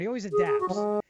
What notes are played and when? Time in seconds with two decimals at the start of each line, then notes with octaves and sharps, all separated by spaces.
0.32 G#4
0.47 G#4
0.60 F#4
0.69 F#3
0.75 G#3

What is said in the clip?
He always adapts.